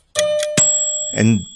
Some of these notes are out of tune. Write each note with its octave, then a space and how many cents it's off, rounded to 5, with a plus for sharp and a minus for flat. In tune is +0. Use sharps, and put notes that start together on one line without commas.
D5 +40